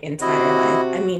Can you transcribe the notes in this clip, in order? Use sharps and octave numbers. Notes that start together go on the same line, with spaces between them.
C3 E4 F#4 D#5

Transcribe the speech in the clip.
entire life. I mean,